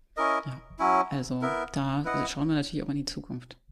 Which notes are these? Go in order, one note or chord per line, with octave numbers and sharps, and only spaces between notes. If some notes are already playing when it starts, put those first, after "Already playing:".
C#4 E4 A#4 D#5
F#3 C#4 E4
B3 E4 A#4 E5
E4 B4 D#5 F#5